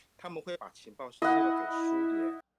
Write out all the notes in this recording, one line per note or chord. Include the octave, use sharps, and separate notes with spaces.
E4 D#5 F#5